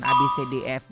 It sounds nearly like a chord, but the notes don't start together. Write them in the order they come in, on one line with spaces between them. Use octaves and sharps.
B5 D#6 D6